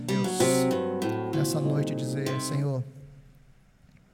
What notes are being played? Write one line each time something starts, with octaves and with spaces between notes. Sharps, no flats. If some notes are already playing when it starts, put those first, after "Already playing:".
Already playing: A#3 D4
G3
F#3
C3 F#3 C4 F#4 C5
G2
A2
A#2
G3 C4 D#4 A4 D#5
C3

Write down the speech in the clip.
de Deus nessa noite e dizer: Senhor,